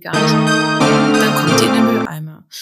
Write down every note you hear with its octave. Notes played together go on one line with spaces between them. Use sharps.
D#3 A3 D#4 D#6 G6
D#6 G6
D3 A3 C4 D6 F6
D#6 G6
A#2 A3 C4 D6 F6